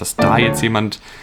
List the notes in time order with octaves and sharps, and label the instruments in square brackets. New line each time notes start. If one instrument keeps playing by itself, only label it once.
[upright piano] D2 C#3 F3 A3 [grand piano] D5
[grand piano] C#5